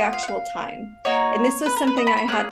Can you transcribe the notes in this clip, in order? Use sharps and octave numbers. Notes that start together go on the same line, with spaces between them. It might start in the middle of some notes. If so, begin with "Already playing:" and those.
Already playing: B3 F4
F5
F#5
F5
A#3 D#4 F#4 C#5
B4
A#4
B4
D#5
B5
B5
A#3 C#4 G#4 F#6